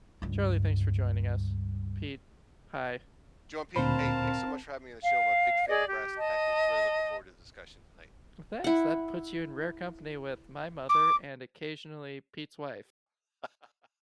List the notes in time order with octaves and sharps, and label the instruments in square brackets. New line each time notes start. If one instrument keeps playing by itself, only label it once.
[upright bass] C#2 G2
[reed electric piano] D2 A#2 B5 [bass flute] C4 [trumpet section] A#4 F5 A5 [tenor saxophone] C5
[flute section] F5
G#4 D5 D#5
G4
D#5 A5
[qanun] E4 F#5
[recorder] D6